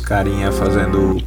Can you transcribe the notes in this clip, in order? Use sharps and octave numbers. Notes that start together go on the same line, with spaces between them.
F3 G#3 C4 G4
F#4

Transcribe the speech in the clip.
carinha fazendo